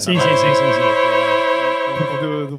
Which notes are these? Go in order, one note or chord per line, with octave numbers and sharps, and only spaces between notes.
E4 C5 C#5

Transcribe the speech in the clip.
Sim, sim, sim, sim, podia sair à- é um, é um Porque pouco, do, do